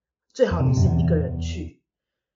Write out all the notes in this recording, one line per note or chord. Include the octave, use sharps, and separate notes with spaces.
E2
C3
A#2
F#2
E2